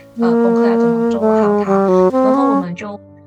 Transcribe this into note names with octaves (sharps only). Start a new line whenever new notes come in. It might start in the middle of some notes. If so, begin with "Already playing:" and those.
A#3
A3
G#3
G3
F#3
C4
C#4